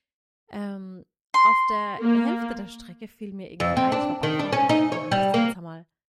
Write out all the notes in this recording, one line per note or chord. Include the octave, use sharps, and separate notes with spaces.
C6
A#3
F2
C4
D4
D#3
D4
C#4
D#4
C#5
G3
A#3